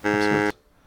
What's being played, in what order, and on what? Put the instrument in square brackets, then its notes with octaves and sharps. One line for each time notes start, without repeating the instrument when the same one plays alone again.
[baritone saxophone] G#2